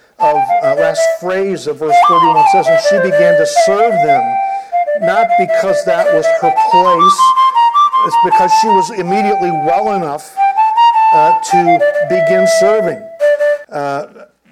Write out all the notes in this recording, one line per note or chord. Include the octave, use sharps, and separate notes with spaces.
A5
G5
F5
E5
D5
E5
F5
D6
C6
A#5
A5
G5
E5
D5
C5
D5
F5
E5
F5
E5
F5
F5
G5
F5
D5
E5
F5
F5
E5
D5
E5
E5
D5
E5
G5
A5
A#5
C6
D6
C6
C6
A#5
D6
C6
A#5
A5
A5
A#5
G5
G5
A5
A#5
A5
G5
F5
D5
D5
E5
D5
D5